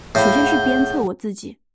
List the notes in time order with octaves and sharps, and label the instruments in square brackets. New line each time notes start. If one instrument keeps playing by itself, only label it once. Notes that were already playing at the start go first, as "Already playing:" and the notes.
[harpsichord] A2 [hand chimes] G#4 F5 B5 [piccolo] G6
[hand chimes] G#4 F#5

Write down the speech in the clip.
首先是鞭策我自己。